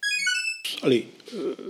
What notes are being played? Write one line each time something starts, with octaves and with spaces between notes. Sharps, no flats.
G#6
D#7
C#7
F#6
E7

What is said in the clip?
allee,